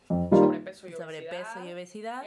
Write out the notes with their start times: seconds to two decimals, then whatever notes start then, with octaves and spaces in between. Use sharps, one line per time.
0.10 F2
0.31 D#3 G3 A#3 F4